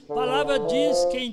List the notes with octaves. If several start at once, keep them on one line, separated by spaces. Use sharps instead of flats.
D3
D3
D3
E3
F3